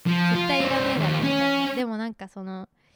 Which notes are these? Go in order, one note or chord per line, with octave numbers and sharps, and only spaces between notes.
F3
F4
C4 D4
D#2
C#4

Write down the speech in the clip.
絶対いらねえだろうみたいな。でもなんかその